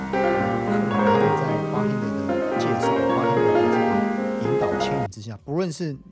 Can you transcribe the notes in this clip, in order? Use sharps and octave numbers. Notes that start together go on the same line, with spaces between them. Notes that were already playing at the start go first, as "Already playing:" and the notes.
Already playing: C2
C4 G4
F4
G4
A#2
G#3
C#5
G#2 C5
A#4
G#4
D#3 G4
G3 D#4
G#3
C#4
C4 F4
D#4
G4
A#2 F4
G4
C#4 A#4
C5
A#2 C#5
A#4
F3 G#4
D#4
F4
A#3
G4
G#3
C4
F3 G#4
D#5
C2
F5